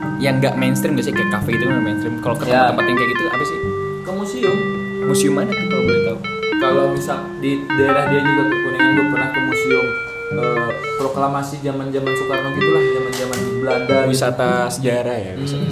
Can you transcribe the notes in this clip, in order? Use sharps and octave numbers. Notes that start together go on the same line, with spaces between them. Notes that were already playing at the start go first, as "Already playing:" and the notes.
Already playing: D#4
F4
F4
D#4
F4
G4
F4
G4
G4
A4
A4
A#4
A4
A4
D#4
F4
D#4
C4
D4
D#4
F4
D#4
D4
D4
D#4
A4
A#4
A4
F4
G4
A4
G4
F4
G4
A#4
A4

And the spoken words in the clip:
yang nggak mainstream gak sih kayak cafe gitu kan mainstream kalau ke Ya. tempat-tempat yang kayak gitu apa sih ke museum museum mana tuh kalau boleh tahu kalau misal di daerah dia juga ke kuningan gue pernah ke museum eh, proklamasi zaman zaman Soekarno gitulah zaman zaman Belanda gitu. wisata sejarah ya wisata Hmm.